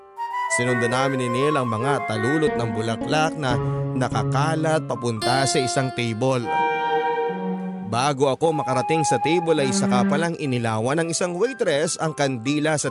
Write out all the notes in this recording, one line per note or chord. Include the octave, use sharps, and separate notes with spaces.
A#5
B5
E5
F#4
C5
C6
C#6
C6
G#4
F5
F#4
A#3
C#4
C#3
C#3
F4
A#4 G5
F#3
G#5
G3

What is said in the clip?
Sinundan namin ni Neil ang mga talulot ng bulaklak na nakakalat papunta sa isang table. Bago ako makarating sa table ay saka palang inilawan ng isang waitress ang kandila sa